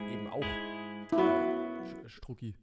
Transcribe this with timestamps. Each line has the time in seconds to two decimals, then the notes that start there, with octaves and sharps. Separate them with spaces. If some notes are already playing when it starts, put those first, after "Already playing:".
Already playing: G#2 G#3 E4 G#4
0.42 G#2 G#3 E4 G#4
1.12 E4
1.18 F#2 F#3 B3 F#4